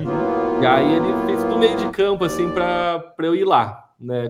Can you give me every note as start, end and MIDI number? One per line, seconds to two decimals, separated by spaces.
0.04 1.88 45
0.04 1.88 54
0.04 1.88 58
0.04 1.88 59
0.04 1.88 65
2.20 2.81 39
2.20 2.81 74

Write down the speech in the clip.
Uhum. E aí ele fez do meio de campo, assim, para eu ir lá, né?